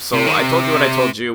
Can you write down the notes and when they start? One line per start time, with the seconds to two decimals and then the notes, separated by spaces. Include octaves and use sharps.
0.13 C3
0.27 D#3
0.40 C3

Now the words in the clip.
So I told you what I told you.